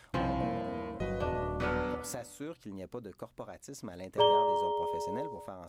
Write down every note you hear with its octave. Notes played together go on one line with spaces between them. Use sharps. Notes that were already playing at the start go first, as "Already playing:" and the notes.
B1 G2 C3 F3 C4 E4 G#5 C6
A#3
G1 F#3 F#4 B4 D#5
D#1 D4
B2 F#3 B3 D4 B4 F6
G#4 D5 A#5 G7